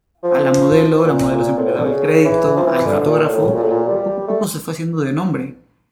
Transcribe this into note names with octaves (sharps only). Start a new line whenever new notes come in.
F3
A#2
A#2
A2
D3
C#3
E3
F3
E3
D3
A#2
A#2
A2
C#3
A#2
A2
A#2
G3
A3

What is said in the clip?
a la modelo, la modelo siempre le daba el crédito al fotógrafo y poco a poco se fue haciendo de nombre.